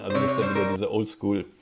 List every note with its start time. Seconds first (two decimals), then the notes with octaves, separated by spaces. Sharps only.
0.10 C5
0.14 C3 C#5
0.28 C#5
0.42 G3 C5
0.55 A#4